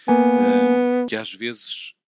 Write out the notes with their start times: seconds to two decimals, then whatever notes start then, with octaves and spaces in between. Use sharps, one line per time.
0.08 A#3 B3 G#5